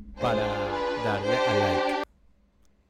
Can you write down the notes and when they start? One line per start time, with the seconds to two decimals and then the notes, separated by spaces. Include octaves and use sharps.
0.19 D4 F4 G#4 C5
0.72 B4
1.25 D4 G4 C5